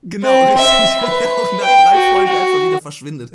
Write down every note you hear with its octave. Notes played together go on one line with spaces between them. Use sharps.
C4
E5
B4
G5
F#4
F#4